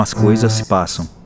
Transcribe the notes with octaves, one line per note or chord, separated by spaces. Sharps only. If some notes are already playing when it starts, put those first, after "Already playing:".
A2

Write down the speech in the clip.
as coisas se passam.